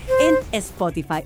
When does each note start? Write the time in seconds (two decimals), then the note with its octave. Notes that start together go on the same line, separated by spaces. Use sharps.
0.09 C5